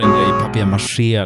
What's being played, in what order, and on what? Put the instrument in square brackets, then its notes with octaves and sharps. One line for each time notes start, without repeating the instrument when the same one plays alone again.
[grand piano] B1 B2 G#3 [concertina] C#5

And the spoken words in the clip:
en grej i papier-maché,